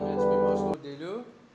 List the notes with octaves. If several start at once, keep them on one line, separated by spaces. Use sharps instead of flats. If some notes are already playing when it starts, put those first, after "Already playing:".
Already playing: E2 D3 G3
B4